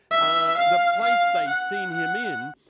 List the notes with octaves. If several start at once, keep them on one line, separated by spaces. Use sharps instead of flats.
E5
F5
F5
F#5
F#5